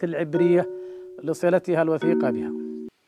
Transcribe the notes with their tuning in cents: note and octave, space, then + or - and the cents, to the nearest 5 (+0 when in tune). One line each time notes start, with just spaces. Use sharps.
F#4 -20 D5 -40 A#5 +0
A#3 +0 D#4 +15 F#4 +30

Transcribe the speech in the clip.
العبرية لصلتها الوثيقة بها.